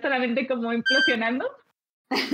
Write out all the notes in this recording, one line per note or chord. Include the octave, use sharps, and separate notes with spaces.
G6